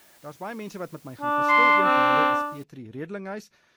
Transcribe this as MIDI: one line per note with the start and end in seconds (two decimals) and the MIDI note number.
1.21 2.60 62
1.49 1.77 84
1.84 2.35 60